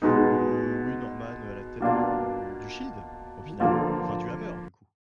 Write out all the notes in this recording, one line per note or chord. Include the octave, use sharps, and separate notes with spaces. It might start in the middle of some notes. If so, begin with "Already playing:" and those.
B2 G#3 B3 D#4
B2 A#3 D4 F4
D3 F3 A#3 F4